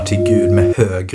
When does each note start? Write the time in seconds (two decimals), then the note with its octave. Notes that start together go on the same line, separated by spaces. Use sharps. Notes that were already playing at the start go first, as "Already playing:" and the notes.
Already playing: G2 D#5
0.16 F4
0.53 F4